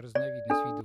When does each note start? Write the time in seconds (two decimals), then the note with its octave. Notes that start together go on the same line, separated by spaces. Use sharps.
0.15 D5
0.50 D4 A4